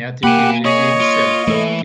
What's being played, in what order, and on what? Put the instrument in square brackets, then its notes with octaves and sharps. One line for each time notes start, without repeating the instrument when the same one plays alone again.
[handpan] A#3 [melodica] G4 F#5 [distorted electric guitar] G#5 B5
[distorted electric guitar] G#4 [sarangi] C#5 [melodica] D#5
[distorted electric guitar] F4
[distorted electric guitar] E3 [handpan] A3